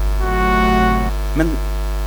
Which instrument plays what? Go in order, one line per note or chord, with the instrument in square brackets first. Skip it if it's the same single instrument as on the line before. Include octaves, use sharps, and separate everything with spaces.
[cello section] A2 C3 F#3 [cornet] F#4